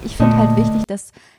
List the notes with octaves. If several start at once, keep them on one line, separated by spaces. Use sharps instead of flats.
A#2 D3 A3 D#5